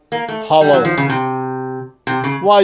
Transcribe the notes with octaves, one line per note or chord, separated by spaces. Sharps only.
A#3
A3
G3
F#3
F3
C#3
C3
C3
C#3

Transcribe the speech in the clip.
hollow. Why